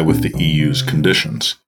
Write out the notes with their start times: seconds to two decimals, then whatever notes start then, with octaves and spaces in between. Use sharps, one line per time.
0.08 C#2 A#2 C4 D4
0.34 B1 D3
0.60 C3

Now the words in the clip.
with the EU's conditions.